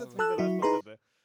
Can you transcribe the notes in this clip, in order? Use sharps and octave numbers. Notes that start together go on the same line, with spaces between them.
A4 A5 E6 F#6
F#3 E4 F#4
D#4 E4 G#4 B4 A#5 C6